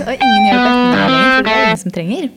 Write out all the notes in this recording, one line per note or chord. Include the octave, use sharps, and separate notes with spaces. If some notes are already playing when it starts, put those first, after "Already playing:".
G5
B3
G2
C4
A3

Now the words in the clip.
Og ingen gjør det på ettermiddagen lenger, for det er ingen som trenger.